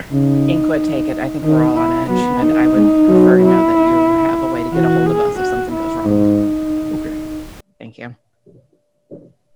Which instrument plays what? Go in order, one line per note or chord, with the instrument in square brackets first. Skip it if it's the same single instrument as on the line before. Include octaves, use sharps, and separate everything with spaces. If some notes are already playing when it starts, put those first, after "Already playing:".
[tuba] C#3 [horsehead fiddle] D#4
[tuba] D#3 [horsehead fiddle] D#4
[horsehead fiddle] E4
[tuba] F#3 [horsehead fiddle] B3
[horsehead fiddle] D#4
[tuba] G#3
F#3
[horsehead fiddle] E4
[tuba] E3 [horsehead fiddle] F#4
[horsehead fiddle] G#4
F#4
E4
[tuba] G#2 [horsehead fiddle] D#4